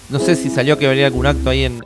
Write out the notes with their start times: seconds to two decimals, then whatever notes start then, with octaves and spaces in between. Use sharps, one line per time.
0.18 C4 E4 G#4
1.16 C#2